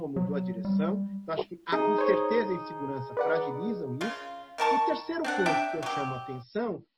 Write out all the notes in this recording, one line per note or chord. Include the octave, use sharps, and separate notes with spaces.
F#3
G3
D#4 G#4 D#5
C5 C#5
B4 D5 F#5
C#3 F4
D#3 A#4 A5 C#6
C4 D4 F#5
C4 D4 E5 G5
F#3 G4